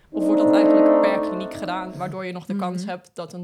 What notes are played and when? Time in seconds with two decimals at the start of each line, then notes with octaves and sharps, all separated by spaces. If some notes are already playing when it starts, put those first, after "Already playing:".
0.15 A3 C4 D4 D#4